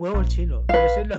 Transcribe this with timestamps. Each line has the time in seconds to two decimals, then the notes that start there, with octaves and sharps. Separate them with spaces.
0.14 A#1
0.69 B4 F5